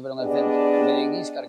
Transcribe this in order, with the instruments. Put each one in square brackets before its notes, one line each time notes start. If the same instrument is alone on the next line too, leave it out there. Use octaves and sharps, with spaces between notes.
[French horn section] B3 D4 G4 G#4 D5 D#5